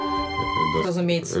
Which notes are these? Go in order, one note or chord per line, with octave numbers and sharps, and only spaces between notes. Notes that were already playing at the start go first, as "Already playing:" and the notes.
Already playing: D4 G4 C6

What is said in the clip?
Э, да, Разумеется.